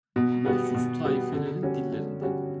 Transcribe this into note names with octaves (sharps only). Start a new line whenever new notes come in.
B2
G3 B3 F#4
B2
G3 B3 F#4
D3
G3 C#4 F#4
D3
G3 C#4 F#4